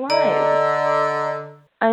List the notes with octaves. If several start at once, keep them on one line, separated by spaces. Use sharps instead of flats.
D3 D5 D#5 A#5